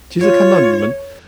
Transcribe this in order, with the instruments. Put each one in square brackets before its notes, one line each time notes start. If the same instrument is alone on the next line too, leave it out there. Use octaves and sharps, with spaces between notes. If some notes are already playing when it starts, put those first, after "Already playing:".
[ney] F4 [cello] C#5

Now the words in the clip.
其实看到你们